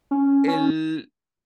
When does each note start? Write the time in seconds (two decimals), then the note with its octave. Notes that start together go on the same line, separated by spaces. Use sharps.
0.11 C#4
0.48 C#4